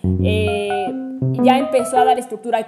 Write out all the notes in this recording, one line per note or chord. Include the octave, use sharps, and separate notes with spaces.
F#2
F#2
F5
F#5
C4
C3
B3
D#5
E5
A4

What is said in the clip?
eh, ya empezó a dar estructura.